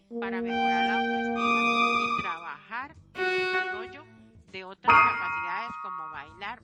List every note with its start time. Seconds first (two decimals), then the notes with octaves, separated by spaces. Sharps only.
0.12 A#3
0.49 G5
1.37 D6 D#6
3.16 F#4
4.88 A#5 C#6 D#6 F6 C7 D#7